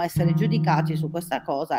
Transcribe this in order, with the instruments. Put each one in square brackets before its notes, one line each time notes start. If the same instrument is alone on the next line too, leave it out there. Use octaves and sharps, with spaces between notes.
[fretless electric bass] D#3 F3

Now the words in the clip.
essere giudicati su questa cosa